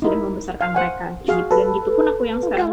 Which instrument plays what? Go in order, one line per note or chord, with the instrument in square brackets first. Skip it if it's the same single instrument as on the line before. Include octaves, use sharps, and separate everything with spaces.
[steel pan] D#4 E4 A#4
F5
C5 F#5 G#5
F#4 G#4 F5
[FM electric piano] A4 B4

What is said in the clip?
sudah membesarkan mereka kayak gitu. Dan gitu pun aku yang sekarang